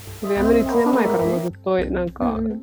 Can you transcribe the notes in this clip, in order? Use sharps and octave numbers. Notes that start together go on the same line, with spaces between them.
D#5 E5 G#5 C6
A#3 B3 A#4 C#5
A#4 C#5 E5 G5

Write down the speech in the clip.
それ辞める1年前からもうずっとなんか、ね。